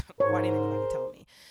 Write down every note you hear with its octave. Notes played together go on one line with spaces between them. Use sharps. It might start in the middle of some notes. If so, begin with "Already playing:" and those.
G#2 G#4 A#4 C5 C#5